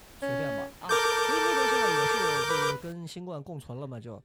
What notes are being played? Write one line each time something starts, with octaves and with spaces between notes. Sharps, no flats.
C#4
A4 A#4 D6 G6
B4